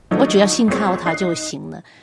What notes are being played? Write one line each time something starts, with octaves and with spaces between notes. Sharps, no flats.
D#3 F3 F#3 A3 D4 D#4
A#2 G#3 C4 C#5
D#4 F#6 C7